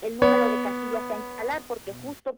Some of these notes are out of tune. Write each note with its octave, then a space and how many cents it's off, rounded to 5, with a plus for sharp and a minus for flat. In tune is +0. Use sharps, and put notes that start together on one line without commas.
B3 +0 C#5 +40